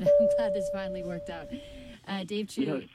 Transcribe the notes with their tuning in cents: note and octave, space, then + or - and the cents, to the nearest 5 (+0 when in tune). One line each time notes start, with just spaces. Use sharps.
D5 -20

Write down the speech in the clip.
Good. I'm glad this finally worked out. Uh, Dave Chu Yes.